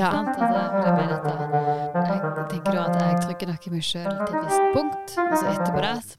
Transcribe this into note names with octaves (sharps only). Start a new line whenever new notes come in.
D4
C4
A#3
G3
G3
F3
D#3
D#3
D3
D3
D3
D3
F3
G3
D#3
D#3
G3
F3
G3
G#3
D#4
G4
F4
D#4
G3
F3
D3